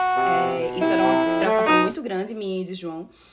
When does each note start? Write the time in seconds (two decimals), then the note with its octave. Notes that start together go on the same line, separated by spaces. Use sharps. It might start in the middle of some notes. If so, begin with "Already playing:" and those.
Already playing: F#4
0.15 C3
0.37 B2
0.59 B2
0.80 C3 E4
1.02 C3
1.24 F2
1.45 A3
1.67 B2 D#4